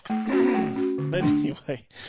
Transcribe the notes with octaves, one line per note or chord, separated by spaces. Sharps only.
A3
C#4 F#4
A3
C#4 F#4
D3
A3 D4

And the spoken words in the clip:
but anyway,